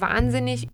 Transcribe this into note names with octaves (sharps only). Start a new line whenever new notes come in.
A#2